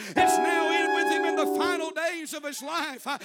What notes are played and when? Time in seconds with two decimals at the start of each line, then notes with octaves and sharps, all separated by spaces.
0.17 D4 E4 F#4 G4 E5 F#5 G#5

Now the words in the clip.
is now with him in the final days of his life.